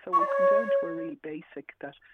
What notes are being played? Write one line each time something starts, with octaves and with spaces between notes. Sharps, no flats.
C#6
D5
C#5